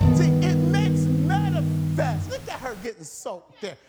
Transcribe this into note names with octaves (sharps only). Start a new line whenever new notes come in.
G2 D#3 B3